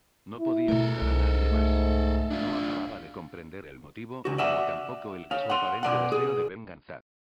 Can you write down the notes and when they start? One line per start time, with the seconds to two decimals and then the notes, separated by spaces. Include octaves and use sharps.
0.40 E4
0.68 B2 A3 A4 A#4
1.01 C2 G#2
1.45 A3
2.31 D4 F4
4.25 C#2 F#4
4.38 D5 E5 F#5
5.31 C#5 F5
5.50 F#5 C6
5.83 B2 D5 F#5
6.12 G#4